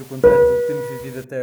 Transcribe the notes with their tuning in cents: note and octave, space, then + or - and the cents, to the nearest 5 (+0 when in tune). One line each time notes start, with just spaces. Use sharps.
B4 -35